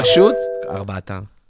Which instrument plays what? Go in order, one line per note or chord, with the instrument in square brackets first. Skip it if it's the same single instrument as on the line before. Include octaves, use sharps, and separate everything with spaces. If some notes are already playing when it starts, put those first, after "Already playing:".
[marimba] B4
E5
G4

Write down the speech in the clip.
פשוט ארבעתם.